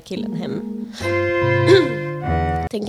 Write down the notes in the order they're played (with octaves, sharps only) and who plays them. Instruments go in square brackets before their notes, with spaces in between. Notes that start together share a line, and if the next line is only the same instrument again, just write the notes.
[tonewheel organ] G#3 A#3
[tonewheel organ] G2 [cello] F4 C5
[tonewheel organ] G#2 C3 B5
D3
[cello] E2 F#5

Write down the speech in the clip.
killen hem. tänk